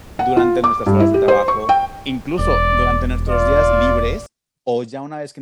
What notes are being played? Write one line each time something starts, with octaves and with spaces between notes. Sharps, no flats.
F#5
F4
D6
G2
E4
G4
C5
C#6
G5
E1 D5
F4 D5